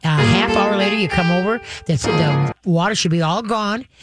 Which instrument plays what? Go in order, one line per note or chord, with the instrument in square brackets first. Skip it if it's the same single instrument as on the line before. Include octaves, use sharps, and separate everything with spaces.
[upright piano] A#2 G3 A#3 [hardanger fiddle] G#4
[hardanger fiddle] A4
G#4
G4
[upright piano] A1 G#2 F3 A#3 D#4 [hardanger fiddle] G#4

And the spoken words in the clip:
Uh, half hour later, you come over. That's the water should be all gone,